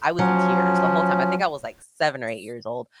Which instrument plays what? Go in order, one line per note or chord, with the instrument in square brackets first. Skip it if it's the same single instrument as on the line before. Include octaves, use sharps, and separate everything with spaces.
[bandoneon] F3 C#4 [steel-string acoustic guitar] F#3